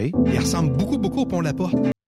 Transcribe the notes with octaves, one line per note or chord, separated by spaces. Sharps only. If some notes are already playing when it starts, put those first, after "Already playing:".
E2 C3 A3
C3 A3 D4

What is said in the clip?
Il ressemble beaucoup, beaucoup au pont La Porte.